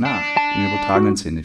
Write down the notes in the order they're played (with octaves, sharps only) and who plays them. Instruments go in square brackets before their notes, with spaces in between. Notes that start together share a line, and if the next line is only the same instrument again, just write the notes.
[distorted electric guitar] D4
[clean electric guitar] A5
F#4